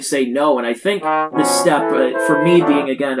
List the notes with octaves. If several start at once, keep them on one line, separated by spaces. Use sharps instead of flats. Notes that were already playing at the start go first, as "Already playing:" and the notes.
D#3
B2 F3 C#4
E3 A4
E4 A4 B4 C5
F3 F#3 A3 C4 D4